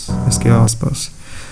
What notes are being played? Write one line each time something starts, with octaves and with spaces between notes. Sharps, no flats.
E2 B2 F#3
B2 F#3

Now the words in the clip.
इसके आसपास।